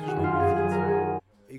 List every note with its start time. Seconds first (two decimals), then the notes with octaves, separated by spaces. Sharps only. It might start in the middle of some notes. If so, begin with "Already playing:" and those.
Already playing: D#3 G#4
0.08 F#4
0.16 F#2
0.24 F4
0.39 F#2 G#4
0.56 G#4
0.64 F#3
0.72 A#4
0.82 F#4
0.87 D#3 G#4